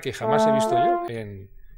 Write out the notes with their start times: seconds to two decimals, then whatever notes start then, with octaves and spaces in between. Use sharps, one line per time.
0.22 A3
0.68 F4